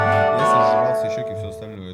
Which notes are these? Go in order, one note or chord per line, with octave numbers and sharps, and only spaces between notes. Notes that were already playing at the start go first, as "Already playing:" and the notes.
Already playing: A3 D4 G4 D5 F#5
G3
A3 B3 D4 F#4 C#5